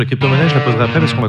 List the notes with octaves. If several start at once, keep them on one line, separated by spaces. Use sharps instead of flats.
G3
F3
D3
A#2
A#2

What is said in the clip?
les crypto-monnaies, je la poserai après parce qu'on va